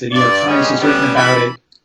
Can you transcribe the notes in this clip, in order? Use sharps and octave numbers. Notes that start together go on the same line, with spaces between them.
G2 D5
G3 G#3 B3 C#4
C#3 G3 B3
E3 G#3 A5 B5